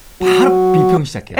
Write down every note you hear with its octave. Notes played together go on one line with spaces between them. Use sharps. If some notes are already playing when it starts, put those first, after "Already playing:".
F#3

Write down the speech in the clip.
바로 비평 시작해요.